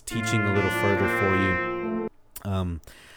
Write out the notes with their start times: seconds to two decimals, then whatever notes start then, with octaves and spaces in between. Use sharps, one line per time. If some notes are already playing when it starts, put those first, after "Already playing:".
0.11 A2 F4
0.54 F3 D4
0.97 A#3 C4
1.39 F3
1.83 A3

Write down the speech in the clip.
teaching a little further for you. Um,